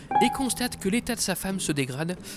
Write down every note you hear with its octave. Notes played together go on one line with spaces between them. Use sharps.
G5 G#5